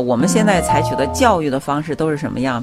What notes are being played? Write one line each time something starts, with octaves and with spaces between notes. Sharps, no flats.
F3 B3
C4 D#4
C#2 D#5 F5
A#2 A5
E2